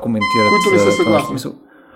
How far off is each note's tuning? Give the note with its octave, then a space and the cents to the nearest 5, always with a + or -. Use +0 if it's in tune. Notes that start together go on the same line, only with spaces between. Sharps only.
C6 -25
C6 +5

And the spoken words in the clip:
коментират? Които не са съгласни. Мисъл?